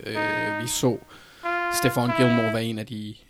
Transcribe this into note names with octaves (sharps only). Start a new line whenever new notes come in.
D#4
F4
E4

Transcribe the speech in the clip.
Øh, vi så Stefan Gilmore var en af de,